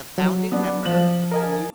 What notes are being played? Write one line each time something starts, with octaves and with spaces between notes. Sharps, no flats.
F#3
B3 D4
F3 F#7
A#4 D#5 G#5